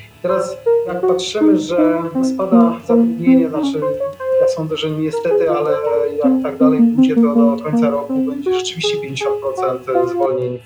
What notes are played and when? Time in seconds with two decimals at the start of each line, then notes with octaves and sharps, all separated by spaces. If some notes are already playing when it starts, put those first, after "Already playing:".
0.29 C5
0.66 A#4
1.03 F#4
1.41 D#4
1.78 D#4
2.15 C4
2.52 A#3
2.89 A#3
3.26 C4
3.54 D#4
3.63 C#4
3.82 C5
4.00 C#5
4.20 C5
5.13 A#4
5.31 G#4
5.49 F4
5.68 C5
5.86 A#4
6.24 C4
6.60 C4
6.79 A#3
6.98 C4
7.16 A#3
7.35 A#3
7.72 A#3
8.09 C4
8.46 F#4
8.83 G#4
9.20 G#4
9.57 F#4
9.94 F4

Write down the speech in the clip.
I teraz jak patrzymy, że spada zatrudnienie, znaczy ja sądzę, że niestety, ale jak tak dalej pójdzie, to do końca roku będzie rzeczywiście 50% zwolnień